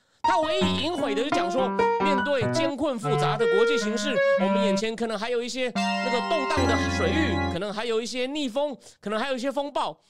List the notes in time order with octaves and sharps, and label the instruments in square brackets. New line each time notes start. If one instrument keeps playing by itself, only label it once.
[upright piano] A#5
D#5
F#2
F#7
C#4
F4
G3
A#4
G3
F#6
B2
E4
[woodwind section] D3
A#4
G#3
C#5
G3
[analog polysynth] G3 F5 A#5 C6 E7
F2 G3 C#4 F4 G#5 B6